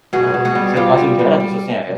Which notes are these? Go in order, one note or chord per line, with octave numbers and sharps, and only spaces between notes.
B2 F#4 G#4
B2
F#4 G#4
G3
G3 F4 G4
G3
G3
G3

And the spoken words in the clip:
eh, sirkulasi udara khususnya ya.